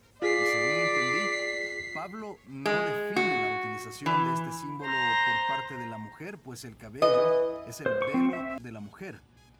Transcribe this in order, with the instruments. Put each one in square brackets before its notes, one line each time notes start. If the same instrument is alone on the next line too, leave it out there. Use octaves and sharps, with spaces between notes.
[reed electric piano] F4 G#4 [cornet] D5 [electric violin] B6 C7
[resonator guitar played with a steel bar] G#3
F#4
E3
[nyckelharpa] C5 A#5
[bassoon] E3 [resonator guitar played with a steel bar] D#5
[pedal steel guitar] C5
C#6
C4
E5